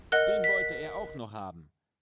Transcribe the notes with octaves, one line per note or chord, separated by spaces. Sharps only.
A#4 D#5 F#5 F#6
B6